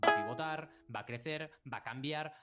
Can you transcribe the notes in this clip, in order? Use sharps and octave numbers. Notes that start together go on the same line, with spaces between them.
E4 G#4